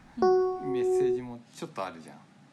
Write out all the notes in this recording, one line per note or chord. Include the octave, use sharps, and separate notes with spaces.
F#4